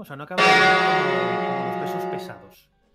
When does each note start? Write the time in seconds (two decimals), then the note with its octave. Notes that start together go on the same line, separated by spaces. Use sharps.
0.38 F3 F#3 G#3